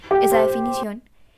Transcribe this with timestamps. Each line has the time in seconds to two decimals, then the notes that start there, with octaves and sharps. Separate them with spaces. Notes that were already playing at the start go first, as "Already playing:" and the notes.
0.11 G4
0.32 C5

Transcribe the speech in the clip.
esa definición,